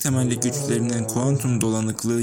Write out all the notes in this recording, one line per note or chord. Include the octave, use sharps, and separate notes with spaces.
G2
A2
B2
D3
C#3
B2
A2
B2
C#3
A2
B2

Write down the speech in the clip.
temelli güçlerinin kuantum dolanıklığı